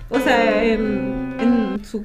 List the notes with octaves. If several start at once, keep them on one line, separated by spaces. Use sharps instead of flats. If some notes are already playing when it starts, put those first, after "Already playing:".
G3 B3 D4 A4 C5
C3 F#3 C4
F#2 F#3 B3 C4